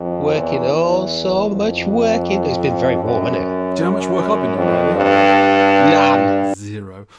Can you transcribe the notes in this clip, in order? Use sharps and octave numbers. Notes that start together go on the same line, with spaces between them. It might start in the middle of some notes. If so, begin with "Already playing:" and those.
Already playing: F2
E2
E2
F2
F#2
F2
G2